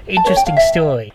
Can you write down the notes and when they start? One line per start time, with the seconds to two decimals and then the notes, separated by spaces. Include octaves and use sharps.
0.17 A5
0.27 C#5
0.37 G5
0.47 F5
0.57 E5